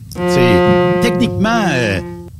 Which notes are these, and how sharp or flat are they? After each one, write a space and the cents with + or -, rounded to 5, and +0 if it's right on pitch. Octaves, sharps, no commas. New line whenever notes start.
F3 +35
F3 -10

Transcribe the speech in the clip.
tu sais, techniquement, euh,